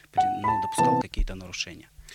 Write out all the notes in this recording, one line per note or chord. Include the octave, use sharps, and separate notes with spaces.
F#5
B5
A5
C3 E3 B3 A5